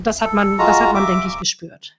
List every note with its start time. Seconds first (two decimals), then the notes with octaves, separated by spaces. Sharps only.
0.24 A4
0.59 G#3 F4 F#4 A#5
0.95 E5 D6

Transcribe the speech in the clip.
das hat man, das hat man, denke ich, gespürt.